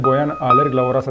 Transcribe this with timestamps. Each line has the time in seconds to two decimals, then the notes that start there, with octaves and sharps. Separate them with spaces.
0.04 D#6
0.50 D#6